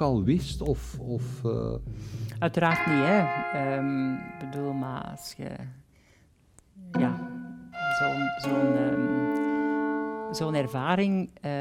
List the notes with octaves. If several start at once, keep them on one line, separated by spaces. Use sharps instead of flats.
C2
C3
B1
A#1
B2
B2
G1
G#2
A2
F4 G#4
F3 B3 F#6
F5
A3 C#4 D4